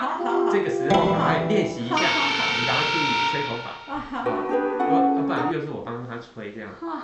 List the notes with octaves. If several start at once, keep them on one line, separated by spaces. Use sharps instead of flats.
F4 G4
E3 G3 E4
A4 A#4
D4 F#4 B4 G5
D4 G4 G#4 B4
C#4 F4 A4 F#5
D4 G#4 F#5 A#5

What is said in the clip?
他这个时候赶快练习一下， 你赶快去吹头发啊。呃呃，不然又是我帮他吹这样，